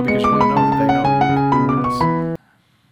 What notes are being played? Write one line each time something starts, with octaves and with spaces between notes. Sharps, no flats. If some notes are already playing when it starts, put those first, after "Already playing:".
Already playing: B3
G#3 C#7
D6
G#3
B5
C#3 A5
A5
C#4
F#5
C#3 G#5
F#5
C#3
G#5
B2 B5
D6
B3
C#6
E3 B5